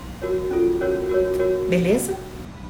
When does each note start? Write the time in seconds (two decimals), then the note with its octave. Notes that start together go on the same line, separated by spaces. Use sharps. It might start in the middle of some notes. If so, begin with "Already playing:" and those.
Already playing: C6
0.22 F#4 A#4 C#5
0.51 C#4 F4 A4
0.81 C#4 F#4 A#4 C#5
1.09 F#4 A#4 C#5
1.39 F#4 A#4 C#5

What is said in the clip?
Beleza?